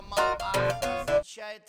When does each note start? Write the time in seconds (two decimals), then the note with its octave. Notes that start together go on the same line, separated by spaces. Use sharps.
0.17 F4 F#4 A#4 D#5
0.40 F5
0.54 B2 D3 F3 G3
0.70 F5
0.82 B3 F4 C#5
1.08 D3 D4 E4